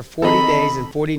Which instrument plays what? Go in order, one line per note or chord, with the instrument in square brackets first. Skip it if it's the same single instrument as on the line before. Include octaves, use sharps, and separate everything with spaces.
[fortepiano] D#3 C4 G#4 [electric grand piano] A4 D#5 A#5 [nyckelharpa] B5